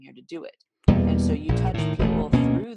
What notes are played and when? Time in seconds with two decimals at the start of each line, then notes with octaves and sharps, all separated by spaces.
0.88 E2 B2 G3 A#3
1.49 A#1 A#2
1.74 A2 D#3
1.99 E1 A1 A3
2.32 D2 B2 A#3 C#4